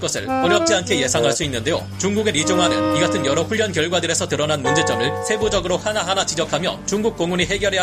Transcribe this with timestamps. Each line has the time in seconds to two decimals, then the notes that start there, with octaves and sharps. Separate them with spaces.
0.24 C4
0.47 F4
0.59 E4
0.83 B3
1.13 A#2
2.41 D#4 C5
4.64 A#4 C5 F#5 A5 C#6 A6